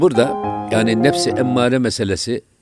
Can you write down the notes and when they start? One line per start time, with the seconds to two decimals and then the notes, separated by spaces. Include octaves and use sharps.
0.15 G#3 G5
0.43 G#2 G#5
0.72 F3
1.00 F3 F5
1.29 G#2